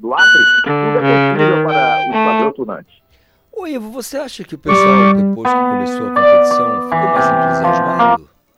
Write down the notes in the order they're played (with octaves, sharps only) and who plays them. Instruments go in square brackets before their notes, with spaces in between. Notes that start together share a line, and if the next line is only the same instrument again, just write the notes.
[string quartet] F#6
D3
C#3
D#3
G5
A3
[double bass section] G3 [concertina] D5 C#6
[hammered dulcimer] B3
D5
D6
E3
C3
F3
A#3